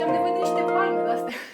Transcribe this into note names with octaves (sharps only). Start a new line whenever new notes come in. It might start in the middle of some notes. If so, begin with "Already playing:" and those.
Already playing: F3 A#3 D#4 F4 A#4
C5
F3 A#3 D#4 D#5
D#5
F5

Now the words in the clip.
Am Hmm. nevoie de niște palme de-astea,